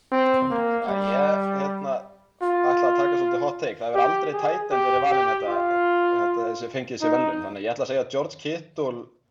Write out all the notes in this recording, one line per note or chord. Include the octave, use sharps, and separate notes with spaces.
C4
A#3
G3
F4
G4
G#4
G4
G4
F4
D#4